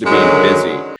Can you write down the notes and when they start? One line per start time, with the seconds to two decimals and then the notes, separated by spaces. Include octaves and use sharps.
0.04 F#2
0.07 G#3
0.09 F#3
0.12 D#3
0.14 D3